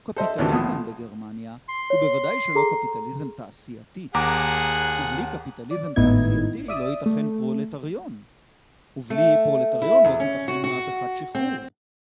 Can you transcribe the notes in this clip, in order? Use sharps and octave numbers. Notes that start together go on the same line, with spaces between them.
A4 C5 D#5 E5
D2 A2 C3 D#3 E3 A3
A#1 E2 F3 A3 D#6
C6
C#5
G#4 A4 A#5
D#2 G#4 F#5 A#5 D6
D5
G#1 A2 B3 D#4 E4 G#6
D5 E5 D#6
A3
A3
E4
E2
C#4
F#4
F#4
C4